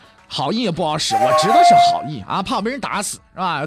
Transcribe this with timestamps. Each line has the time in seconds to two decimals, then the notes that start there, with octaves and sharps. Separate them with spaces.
1.11 G5
1.20 D#5
1.30 C#6
1.39 G5
1.49 F5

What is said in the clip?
好意也不好使。我知道是好意啊，怕被人打死是吧？